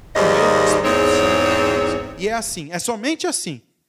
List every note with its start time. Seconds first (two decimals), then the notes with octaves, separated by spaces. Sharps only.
0.15 D#2 G#2 G3 D#5
0.84 E2 G#2 C4 C#5